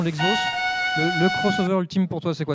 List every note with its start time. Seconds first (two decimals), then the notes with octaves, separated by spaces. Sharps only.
0.19 F#5 A#5
0.55 F#5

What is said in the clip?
l'exauce. Le, le crossover ultime pour toi, c'est quoi?